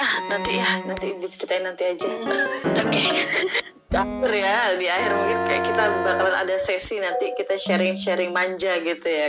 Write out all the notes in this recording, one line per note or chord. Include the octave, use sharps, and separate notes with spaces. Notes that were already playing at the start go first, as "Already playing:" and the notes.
F#3 A#5
F#4 D#5
C#4 G4 D5
C5
E3 F#3 G#3 C4 C#4 D#4
D#3 A3 C4 D4 F5
F#4 C#5 D#5 F5
G#3 B3
F#2 F4
B4 C5 F#5
G3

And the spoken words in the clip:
ah nanti ya nanti diceritain nanti aja Oke. di akhir ya di akhir mungkin kayak kita bakalan ada sesi nanti kita sharing sharing manja gitu ya